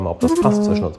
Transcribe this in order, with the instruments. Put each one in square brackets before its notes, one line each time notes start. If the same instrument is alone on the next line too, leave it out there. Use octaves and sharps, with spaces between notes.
[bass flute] B3
E4
F4
G#3